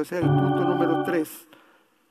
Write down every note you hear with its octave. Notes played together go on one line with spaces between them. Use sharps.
C#3 D4 F#4 G5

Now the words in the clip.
Ese es el punto número tres.